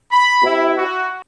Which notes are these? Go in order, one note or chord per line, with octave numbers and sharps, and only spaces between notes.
B5
E4
F#4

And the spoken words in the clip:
com